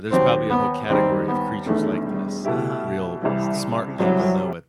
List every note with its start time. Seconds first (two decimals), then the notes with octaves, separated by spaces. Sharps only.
0.11 D#2 D#3 F#3 C4
0.50 B3
0.89 D#2 D#3 G3 C4 D#4
1.28 B3
1.66 E1 E2 D#3 A3
2.06 G3
2.45 B2 A3 E4 G4
3.21 C2 C3 E3 G3
3.99 C2 C3 E3 F#3 G3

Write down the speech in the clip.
there's probably a whole category of creatures like this. Uh-huh. Real Stinky smart creatures. people know what